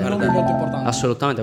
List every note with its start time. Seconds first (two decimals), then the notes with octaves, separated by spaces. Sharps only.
0.20 C3 A3 G6
0.29 A5
0.38 E5
0.46 G5
0.54 E5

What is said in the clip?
con nomi molto importanti. assolutamente.